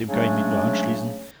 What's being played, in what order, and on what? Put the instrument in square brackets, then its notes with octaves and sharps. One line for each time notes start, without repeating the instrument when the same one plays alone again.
[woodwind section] C#3 F#3 G#3 A3 C#4 D4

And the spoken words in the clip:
Dem kann ich mich nur anschließen.